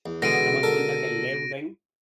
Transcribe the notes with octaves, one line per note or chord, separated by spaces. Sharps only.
E2
B2 D3 E3 G#3 B3 A#6 D7 D#7
D3 A4 A#4